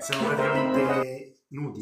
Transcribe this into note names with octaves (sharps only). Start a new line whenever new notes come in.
E5
A3 A#3 G4 B4
A#4 C5 E5 G5
C4 D#4 B5
B3 C#4 G4 C5
G#4 B4 D#5 F#5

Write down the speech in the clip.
Siamo praticamente nudi.